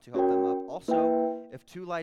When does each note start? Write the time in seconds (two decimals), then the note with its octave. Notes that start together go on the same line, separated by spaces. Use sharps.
0.14 C#4 F#4 A#4 C#5 G5
0.88 A#3 E4 B4 E5 G5